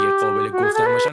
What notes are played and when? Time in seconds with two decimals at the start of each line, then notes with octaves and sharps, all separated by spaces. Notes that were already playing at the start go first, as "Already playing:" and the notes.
Already playing: G4
0.51 F#4
0.63 G#4
0.74 A4
0.86 B4